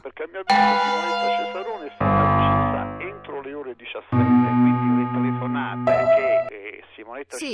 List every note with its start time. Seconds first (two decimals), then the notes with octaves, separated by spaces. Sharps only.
0.50 G#3 B4 F5 G5 G#5
2.00 G1
4.12 B2
5.87 E5